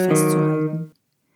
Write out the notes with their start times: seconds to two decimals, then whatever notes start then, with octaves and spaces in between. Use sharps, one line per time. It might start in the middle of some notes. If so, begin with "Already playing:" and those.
Already playing: F#3
0.11 D#3